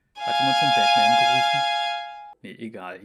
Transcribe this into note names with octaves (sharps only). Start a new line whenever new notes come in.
F5 G#5